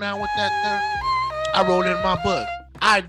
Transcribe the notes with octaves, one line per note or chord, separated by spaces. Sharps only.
G#5
C6
D#5
F5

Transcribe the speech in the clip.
now with that there. I wrote in my book. I